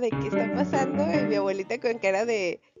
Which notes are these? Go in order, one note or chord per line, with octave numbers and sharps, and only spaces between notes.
C#3
G3 D4
F#2
D3 F#3
G2
D3 G3 D4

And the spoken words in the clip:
de qué está pasando y mi abuelita con cara de,